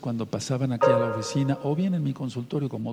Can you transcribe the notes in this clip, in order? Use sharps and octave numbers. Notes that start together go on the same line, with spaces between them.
A#4 C5 C#5 A#5 D#6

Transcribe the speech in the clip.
cuando pasaban aquí a la oficina o bien en mi consultorio como